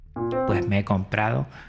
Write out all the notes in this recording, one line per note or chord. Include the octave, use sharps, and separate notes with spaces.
A#2
C4
F3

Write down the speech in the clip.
pues me he comprado